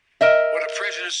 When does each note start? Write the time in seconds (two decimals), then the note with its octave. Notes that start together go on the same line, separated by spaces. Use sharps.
0.21 A#4 D#5 E5